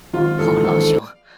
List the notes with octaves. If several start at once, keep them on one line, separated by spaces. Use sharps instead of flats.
G#1 F4
G#2 E3 A4
G#1 A4